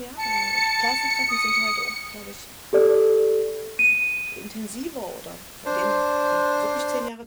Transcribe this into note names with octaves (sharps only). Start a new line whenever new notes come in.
A5 C#7
D#6
G4 A4 D5
D#7
D4 C5